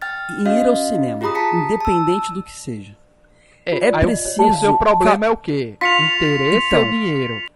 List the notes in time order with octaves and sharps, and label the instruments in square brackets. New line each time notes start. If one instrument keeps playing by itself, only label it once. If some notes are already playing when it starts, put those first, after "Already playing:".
[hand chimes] G5 F6 A6
C#4 F#4 D#5 F5
F4 G4 G#4 A#5 B5 D#6
A5 B6 C#7
A5 E6
[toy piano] F4
D5
D#5
C#5
A5
F5
A5
A5
[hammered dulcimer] F4 [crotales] B6 C#7 F7